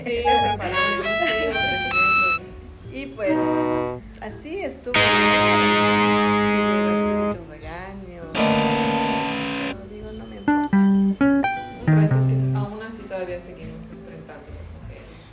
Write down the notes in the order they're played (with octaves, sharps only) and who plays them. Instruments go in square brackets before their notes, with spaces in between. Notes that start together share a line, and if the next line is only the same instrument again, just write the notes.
[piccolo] G#5
[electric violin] C#5
E5
G5
E6
[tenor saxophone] B2 [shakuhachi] D#4
[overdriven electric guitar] G#3 D#4
[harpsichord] D3 D#3 A3 [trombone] A#3 [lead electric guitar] C#4 B4 [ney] A5
[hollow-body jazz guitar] D4
G3
C#4
G5
D#3
C3